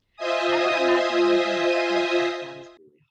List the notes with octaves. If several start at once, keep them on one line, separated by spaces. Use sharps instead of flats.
F4 C5 D#5 E5 G#5 D#6